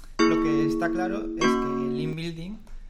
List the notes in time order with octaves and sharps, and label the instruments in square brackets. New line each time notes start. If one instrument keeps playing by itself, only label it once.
[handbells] A#3 E4 G#4 C#6
A#3 C#4 F#4 C#6